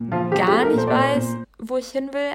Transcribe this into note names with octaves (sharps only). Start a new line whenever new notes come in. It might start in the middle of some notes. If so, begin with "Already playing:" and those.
Already playing: A#2
F3 F4
F3 G4
G4
A3
A#4
A#2
C5
D5
A#2
C5
A#2